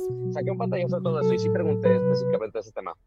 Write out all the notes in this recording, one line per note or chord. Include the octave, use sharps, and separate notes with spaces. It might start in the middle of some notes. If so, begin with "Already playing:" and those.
Already playing: F#4
B2
F#3
B2
F#3
C3
F#3
C3
F#3 A4
A2
F#3
A2
F#3 B4
C3
F#3